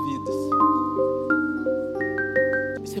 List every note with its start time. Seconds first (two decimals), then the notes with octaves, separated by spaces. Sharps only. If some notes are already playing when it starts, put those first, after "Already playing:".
Already playing: D#4 C6
0.26 G4 C5
0.52 D#6
0.60 D#4 C6
0.96 G4 C5
1.30 D#4 F6
1.66 C5
2.00 D#4 A#6
2.18 G6
2.36 C5 A#6
2.53 G6